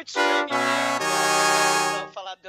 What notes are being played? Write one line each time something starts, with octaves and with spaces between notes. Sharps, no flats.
D4 F4 G4 A#4 B4
B2 C#4 E5
D#3 F#3 G4 C#5 D#5 G#5